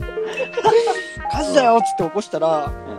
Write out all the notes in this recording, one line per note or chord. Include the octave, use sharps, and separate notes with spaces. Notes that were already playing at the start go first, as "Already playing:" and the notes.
A4
E7
A#4
A#6
G#5
D#5
E7
G5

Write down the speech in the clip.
火事だよっつって起こしたら、